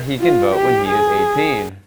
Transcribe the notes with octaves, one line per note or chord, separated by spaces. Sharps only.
F4
G4
G#4